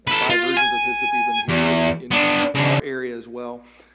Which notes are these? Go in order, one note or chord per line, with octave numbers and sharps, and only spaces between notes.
A4 B4
F4
G#5
E2
B3 D4
C#3 D4